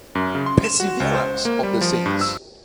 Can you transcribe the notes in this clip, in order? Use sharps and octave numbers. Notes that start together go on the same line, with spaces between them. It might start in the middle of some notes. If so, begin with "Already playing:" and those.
F#2
C#3
C6
E7
F#4
C#2
C5
A#3
G3
F3
G2
E6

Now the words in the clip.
Perseverance of the saints.